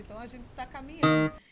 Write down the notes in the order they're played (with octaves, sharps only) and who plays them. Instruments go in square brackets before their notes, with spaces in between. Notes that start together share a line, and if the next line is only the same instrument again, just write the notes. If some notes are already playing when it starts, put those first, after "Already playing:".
[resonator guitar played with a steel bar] D#3